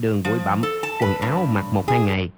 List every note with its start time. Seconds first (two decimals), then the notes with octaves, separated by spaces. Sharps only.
0.25 F3
0.63 A4
0.83 A5
1.02 B4
1.22 G2
1.88 G#4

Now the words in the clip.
đường bụi bặm, quần áo mặc một hai ngày